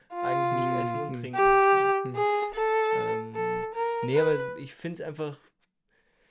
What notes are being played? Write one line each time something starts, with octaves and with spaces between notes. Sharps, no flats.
F4
G4
G#4
A4
A4
A#4
B4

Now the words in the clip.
eigentlich nicht Mm, essen und mm. trinken. Ja. Hm. Ähm, nee, aber ich finde es einfach.